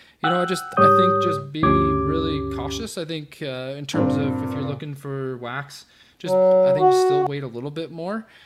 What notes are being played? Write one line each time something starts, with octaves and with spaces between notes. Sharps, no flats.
F#5 G5 E6 F#6
G#2 G3 G4 C#5 D#6 G6
D2 G2 C#4 G4 D6 G#6
G2 A#2 C4
F#3
F#4